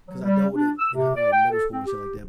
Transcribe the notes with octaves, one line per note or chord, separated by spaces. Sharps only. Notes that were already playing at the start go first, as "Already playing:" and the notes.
F#3
G3
D4
E6
C3
D5
G5
A4
C4
G4